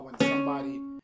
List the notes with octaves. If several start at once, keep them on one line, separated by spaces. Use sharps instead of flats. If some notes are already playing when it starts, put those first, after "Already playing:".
C#4